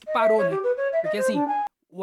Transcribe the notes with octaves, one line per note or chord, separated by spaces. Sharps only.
D#5
E5
C#5
G4
B4
C#5
E5
D#5
C5
D4
G#5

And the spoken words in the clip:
que parou, né? Porque assim, o